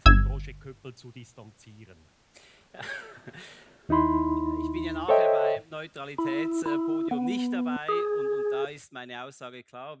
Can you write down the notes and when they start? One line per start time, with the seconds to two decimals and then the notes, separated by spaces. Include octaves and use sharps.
0.06 G1 E6 G#6
3.89 D#2 D#4 E4 B5 C6
5.09 A4 C5 C#5 D#5 E5 G5
6.18 E4
6.66 E4
7.11 B3
7.89 G#4